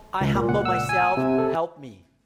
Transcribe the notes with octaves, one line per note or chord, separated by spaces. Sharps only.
C#2
A#2
F#5
E6
G#5
C3
A4